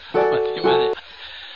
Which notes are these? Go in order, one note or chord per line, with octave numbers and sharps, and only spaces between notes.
F#4 A4 D5 G#5
F#4 A4 D5 G#5